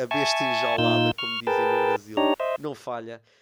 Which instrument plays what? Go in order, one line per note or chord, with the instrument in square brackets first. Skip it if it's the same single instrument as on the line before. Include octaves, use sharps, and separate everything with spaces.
[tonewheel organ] E5 G#5 A5 C#6
A#2 D#4 F4 E6 G6
C#6 F6
G#4 A#4 B4 G5 A5
D4 D#4 G4 C#5 A#5
C5 D#5 E5